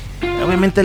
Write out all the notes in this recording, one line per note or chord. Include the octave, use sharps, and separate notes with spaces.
F4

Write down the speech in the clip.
Obviamente